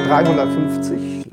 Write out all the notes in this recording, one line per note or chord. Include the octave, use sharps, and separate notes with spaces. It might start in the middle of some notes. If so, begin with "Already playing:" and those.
Already playing: F#2 C#3 F#3 F4
E4